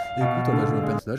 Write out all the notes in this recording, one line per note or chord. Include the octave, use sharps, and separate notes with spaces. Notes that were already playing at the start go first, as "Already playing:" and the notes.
Already playing: F5
B2
D3
G#3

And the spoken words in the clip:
écoute, on va jouer un personnage.